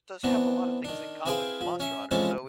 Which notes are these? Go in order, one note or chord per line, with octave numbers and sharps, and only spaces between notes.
E3 B3 C4 D4
D#3 D4
C4 E4 G#4 B4 F5 G5
F3
C#4 E5
E3 F3 G#3 C4 C#4 A4